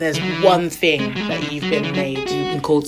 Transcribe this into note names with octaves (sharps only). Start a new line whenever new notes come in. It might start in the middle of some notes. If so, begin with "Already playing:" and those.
E3
F#3
E3
G#3
F#3
G#3
E3
D3
F#3
G#3
E3
F#3
G#4
F#4